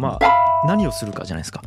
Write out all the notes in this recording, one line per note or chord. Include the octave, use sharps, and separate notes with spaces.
E5 F5 G#5 B5